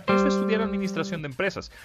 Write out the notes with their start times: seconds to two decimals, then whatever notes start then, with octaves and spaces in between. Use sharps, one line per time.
0.08 G3 C5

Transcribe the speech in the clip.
Pienso estudiar administración de empresas.